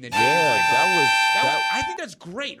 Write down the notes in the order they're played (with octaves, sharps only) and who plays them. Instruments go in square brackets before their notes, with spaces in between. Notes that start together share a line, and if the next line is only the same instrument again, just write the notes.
[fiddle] G5 A5